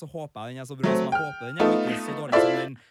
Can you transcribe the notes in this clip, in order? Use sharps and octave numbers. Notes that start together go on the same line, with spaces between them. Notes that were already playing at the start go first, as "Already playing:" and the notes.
F#3 A3 C4
G5 F6
A3 B3 D#4 F4 A4
E4 F4 A4 C5 D5 E5